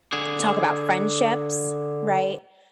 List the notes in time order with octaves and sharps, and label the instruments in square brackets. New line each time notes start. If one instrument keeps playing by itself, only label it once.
[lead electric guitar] D3 G#4